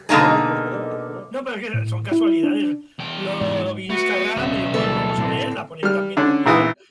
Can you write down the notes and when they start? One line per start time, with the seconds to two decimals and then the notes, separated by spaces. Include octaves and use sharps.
0.09 B2 D3 A#3 C#4 D#4 G#4
1.74 A2
2.12 E4
2.43 D4
2.99 E2 G5
3.41 G#2
3.90 A3 B3 F#4
4.36 D1 B1 C#3 E5
4.74 D2 C#3 E3 G3 A#3 A4
5.17 A2 D3 C4
5.83 G3 F6
6.17 D3 C#4 D4
6.46 A#1 E3 D#6